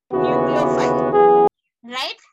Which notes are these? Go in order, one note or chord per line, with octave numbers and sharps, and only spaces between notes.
D#2 C#3 E3 B3 F#4
F#4
F#2 E3 B3 G#4